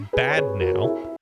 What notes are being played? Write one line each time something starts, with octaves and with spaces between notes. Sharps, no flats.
G#4 B4
C#5
G#4 B4
F#4 A#4
E4 G#4